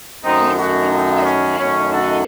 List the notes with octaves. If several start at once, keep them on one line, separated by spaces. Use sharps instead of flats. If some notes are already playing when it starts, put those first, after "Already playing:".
F#2 D#3 A3 C4 D#4
D#4 F#4
C4 D#4
C#4
F#2 D#3 A3 C#4
F#4 A4